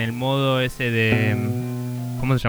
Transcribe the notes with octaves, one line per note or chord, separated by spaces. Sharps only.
B2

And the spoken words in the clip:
el modo ese de... mm, ¿Cómo se